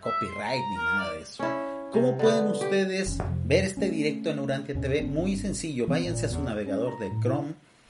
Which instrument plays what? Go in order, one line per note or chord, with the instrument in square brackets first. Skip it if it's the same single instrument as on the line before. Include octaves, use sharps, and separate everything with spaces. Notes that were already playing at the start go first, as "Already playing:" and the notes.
[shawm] E5
C6
A#5
A#4
D5
[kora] C#4 E4
C3
D3 B3
G4
[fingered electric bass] F1 D#3 C#4
F2 C3 F3
A3 A#3 C#4
D#2 G#2 B2 C#4
G1 G#2 C4 D4
[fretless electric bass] E3 B3 C4
[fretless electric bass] G#1 [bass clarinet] A#2
[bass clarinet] E2
[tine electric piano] C#4
A#5
A2
E4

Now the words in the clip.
copyright ni nada de eso. ¿Cómo pueden ustedes ver este directo en Urantia TV? Muy sencillo, váyanse a su navegador de Chrome,